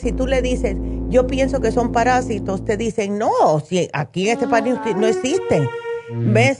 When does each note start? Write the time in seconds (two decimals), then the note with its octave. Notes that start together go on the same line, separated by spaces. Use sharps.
0.02 A1 F2
4.23 C#4
4.84 F#4
5.28 A#4
6.07 A#2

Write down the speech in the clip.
si tú le dices, yo pienso que son parásitos, te dicen, no, si aquí en este país no existen. ¿Ves?